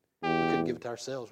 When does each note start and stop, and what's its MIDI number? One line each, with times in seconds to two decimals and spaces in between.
0.24 0.71 40
0.24 0.60 67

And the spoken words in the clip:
We couldn't give it to ourselves.